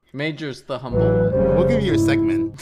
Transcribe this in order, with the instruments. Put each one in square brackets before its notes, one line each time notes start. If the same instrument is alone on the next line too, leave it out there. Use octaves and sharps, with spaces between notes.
[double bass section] A1 E3 F#3 [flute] B4
[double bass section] F1 C#3 G3 [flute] C5
[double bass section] G#2 [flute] E4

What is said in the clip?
Major's the humble one. We'll give you a segment.